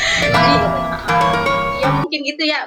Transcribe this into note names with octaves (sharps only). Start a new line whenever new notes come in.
D5
F2 E3 A#3 E5
G2 E3 A#3
C#5
A#4
C#5
D3 G3 C#4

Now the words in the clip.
emang itu gak baik iya mungkin gitu ya.